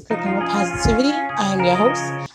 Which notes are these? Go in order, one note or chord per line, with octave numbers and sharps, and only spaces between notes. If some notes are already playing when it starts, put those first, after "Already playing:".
F3 D#4
F4
C#4 G#4
F4
C#4 F4
C#4
C#3 G#4
F3 A#4
D#5
C#3 C#5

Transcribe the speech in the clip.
Cooking with Positivity. I am your host,